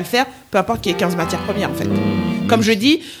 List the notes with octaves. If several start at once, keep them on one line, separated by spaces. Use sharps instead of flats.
F3 G4 A#4
F2 G3 B3 G#5 C6 E6
E3 D5
F3 G3 A#3 C#5 D6 F6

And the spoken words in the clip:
le faire, peu importe qu'il y ait 15 matières premières en fait. Hmm, Comme même je dis